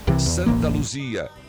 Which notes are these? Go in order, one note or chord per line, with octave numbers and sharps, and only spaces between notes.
C2 C3 E3
E2
E1 A1 A#3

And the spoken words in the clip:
Santa Luzia,